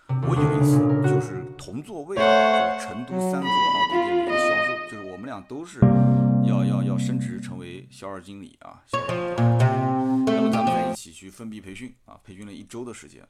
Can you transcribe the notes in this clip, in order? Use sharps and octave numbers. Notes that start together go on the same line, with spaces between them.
C3
D#2
D2
D#4
C#3
A#2
A#4
F#4
A3 C5 C#5 F#5
F#3
B5
F4
D#5
C3 G3 A#3
C#5
F3
A#2
C3
A3
G4
F3